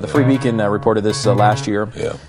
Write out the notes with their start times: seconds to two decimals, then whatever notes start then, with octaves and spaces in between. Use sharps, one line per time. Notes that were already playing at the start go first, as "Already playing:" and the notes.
0.15 B2 D#3
0.34 C#3
1.10 C#3
1.23 B2
1.38 B2 D#3
1.52 C#3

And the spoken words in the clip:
The Free Beacon uh, reported this uh, last year, Yeah.